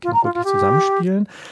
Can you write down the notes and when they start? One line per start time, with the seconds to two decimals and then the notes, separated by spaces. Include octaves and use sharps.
0.03 F4
0.14 A#5
0.24 F4
0.34 F4
0.44 G4